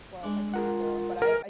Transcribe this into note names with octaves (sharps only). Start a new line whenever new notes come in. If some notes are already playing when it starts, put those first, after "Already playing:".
G#3 D4
F4 G#4 A#4 F#5
E3 A#4